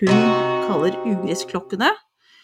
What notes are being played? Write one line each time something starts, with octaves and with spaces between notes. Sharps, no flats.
C3 D#4 F#4